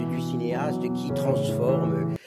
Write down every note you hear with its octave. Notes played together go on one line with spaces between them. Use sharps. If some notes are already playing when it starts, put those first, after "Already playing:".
Already playing: B2 E3
B2
B2
B2 F#3
B2
B2
C#3 E3 C#4
A2
E3
E3
E3